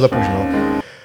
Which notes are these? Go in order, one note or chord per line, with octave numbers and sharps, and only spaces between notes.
D#2 C4
C#4
D#3 G#3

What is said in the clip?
za późno.